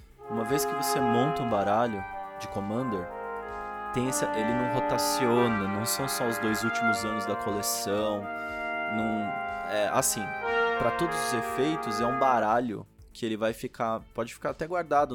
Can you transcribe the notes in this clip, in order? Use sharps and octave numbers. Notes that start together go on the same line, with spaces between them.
C4 F4 G#4
G3 D4 G4 G5
G5
D5
G#3 C4 F4 C5
A#4
G#4
G3 A#3 D4
G4
G#4
G3 D4 F4 G4
G4
G#4
A#3 F4 F5
D5
C5
D5
A#3 D#4 G4 D#5
F5
G#3 C4 G4
G5
G5
A#3 F4 A#4
C5
G#4
G4
A#3 F4 G#4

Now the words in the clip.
Uma vez que você monta um baralho de Commander, tem esse, ele não rotaciona, não são só os dois últimos anos da coleção, não é assim, para todos os efeitos é um baralho que ele vai ficar, pode ficar até guardado